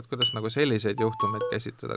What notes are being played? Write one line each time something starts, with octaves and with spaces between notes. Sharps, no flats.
F#7
A5
C#6
B4